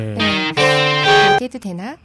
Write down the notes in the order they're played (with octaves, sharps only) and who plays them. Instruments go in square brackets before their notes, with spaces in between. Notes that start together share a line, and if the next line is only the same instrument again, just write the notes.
[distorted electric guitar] D#3 D#4
[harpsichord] D3 C5 [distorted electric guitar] C4
[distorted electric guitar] G4 C#5 [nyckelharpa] G#4 G5